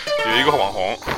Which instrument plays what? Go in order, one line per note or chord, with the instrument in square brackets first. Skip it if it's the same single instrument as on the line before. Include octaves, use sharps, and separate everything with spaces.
[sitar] D5
A4
A#3